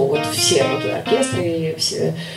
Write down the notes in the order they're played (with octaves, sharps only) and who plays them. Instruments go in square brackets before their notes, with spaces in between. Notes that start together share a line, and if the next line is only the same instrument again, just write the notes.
[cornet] A#3 [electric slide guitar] D#4
[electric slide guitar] F4
[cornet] C4 [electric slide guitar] D#4
[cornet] A#3 [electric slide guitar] C4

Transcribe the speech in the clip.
Вот все, вот оркестры и все